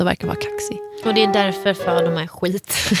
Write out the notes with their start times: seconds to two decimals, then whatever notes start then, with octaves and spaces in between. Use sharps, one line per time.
0.22 G#4
1.03 G3 F4 G4 E5
1.79 E3 B3 C#5